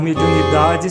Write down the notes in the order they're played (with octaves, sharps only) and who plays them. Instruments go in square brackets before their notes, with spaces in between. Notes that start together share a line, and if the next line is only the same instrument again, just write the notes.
[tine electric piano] F2 [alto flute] G4 [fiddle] G#4 C5 [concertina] D5 C#6 D#6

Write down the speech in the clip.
mediunidade